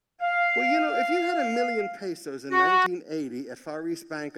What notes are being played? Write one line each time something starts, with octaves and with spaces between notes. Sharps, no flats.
F5
F#4